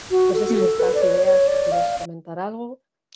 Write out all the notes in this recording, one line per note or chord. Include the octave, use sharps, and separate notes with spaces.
F#4
A4
A4
B4
D5
C#5
C#5
D5
F5